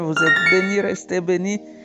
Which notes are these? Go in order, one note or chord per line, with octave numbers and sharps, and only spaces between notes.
F6
A#6
A6
C#7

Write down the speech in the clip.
Vous êtes bénis, restez bénis.